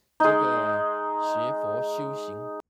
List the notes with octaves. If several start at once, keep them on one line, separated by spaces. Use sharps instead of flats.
G#3 D#4